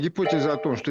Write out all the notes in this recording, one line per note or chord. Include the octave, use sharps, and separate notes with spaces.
A4 A#4 D5 D#5 F5 G5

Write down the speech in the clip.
гипотеза о том, что